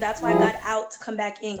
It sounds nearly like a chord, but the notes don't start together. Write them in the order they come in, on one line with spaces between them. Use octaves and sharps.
E4 F3 G#4 G3